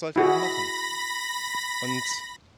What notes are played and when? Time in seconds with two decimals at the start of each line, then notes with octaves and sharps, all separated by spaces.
0.16 E4 F#4 G#4 B5 A#6